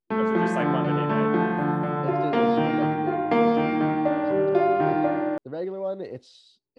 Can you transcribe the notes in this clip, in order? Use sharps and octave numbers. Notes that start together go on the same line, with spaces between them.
A3
F3
D3
D3
A3
F3
D3
D3
F4
A#3
D#3
D#3
F4
A#3
D#3
D#3
D4
G3
F4
D#3
D4